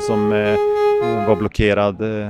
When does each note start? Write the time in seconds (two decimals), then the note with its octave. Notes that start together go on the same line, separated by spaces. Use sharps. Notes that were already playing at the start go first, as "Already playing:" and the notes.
Already playing: G#4
0.44 G#4
0.72 G#4
1.00 F4
1.18 G#4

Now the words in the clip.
som var blockerad